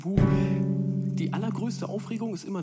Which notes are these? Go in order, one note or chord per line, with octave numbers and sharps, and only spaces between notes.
C#3 F#3 G3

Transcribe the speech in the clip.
Buch, die allergrößte Aufregung ist immer